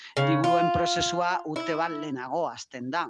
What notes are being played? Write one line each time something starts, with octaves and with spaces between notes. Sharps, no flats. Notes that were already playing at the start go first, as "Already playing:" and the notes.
C#3
F4
E4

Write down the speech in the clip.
liburuen prozesua urte bat lehenago azten da.